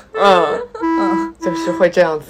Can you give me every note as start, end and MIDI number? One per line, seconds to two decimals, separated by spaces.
0.15 0.58 69
0.82 1.26 64
1.42 1.81 64